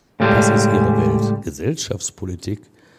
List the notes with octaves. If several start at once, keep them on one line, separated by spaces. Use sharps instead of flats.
A2 C#3 G3 G#3